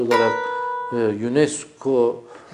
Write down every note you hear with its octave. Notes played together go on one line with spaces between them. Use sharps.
A#4 B4 B5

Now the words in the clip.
olarak e, UNESCO